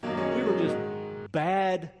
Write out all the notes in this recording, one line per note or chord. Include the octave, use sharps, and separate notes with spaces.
F#2 D#3 F#3 A#3
G#3 C#4
G#3
F#3
G#2 D#3 G#3